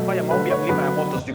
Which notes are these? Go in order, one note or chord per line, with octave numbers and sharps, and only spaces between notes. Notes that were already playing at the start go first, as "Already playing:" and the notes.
Already playing: B2 F#3 A3
D3 A3 B4
C#5
D3 F#3 B3 B4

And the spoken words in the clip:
fire maombi ya mlima ya moto sijui